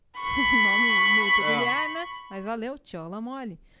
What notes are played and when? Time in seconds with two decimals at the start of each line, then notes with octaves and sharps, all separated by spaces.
0.20 B5 C#6